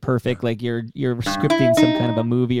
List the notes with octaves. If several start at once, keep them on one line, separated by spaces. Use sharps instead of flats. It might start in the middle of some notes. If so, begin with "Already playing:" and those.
G2
E4
D#4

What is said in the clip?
perfect, like you're you're scripting some kind of a movie